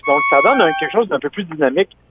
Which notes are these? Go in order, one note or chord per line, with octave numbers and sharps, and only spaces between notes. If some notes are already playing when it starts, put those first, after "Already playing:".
C#6
G5